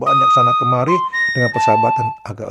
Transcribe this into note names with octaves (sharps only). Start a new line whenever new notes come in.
D#6
C6
A#6
A5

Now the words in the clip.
banyak sana kemari dengan persahabatan agak